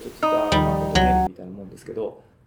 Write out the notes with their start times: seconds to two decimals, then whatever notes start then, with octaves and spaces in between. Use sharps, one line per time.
0.23 D#4 D#6
0.52 D#2 D#3 F3 G3
0.95 C#2 F#3